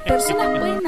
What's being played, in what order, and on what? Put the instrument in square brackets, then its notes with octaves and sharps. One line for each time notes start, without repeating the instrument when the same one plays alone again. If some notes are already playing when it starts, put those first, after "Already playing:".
Already playing: [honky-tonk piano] D#5
[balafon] G#4 [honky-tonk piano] F5
[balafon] D#4
[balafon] C4 [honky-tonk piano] D#5
[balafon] G#3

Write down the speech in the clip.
personas pueden